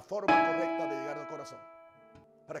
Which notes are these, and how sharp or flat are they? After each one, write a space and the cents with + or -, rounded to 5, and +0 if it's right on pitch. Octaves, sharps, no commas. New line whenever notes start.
E4 +0 G#5 +0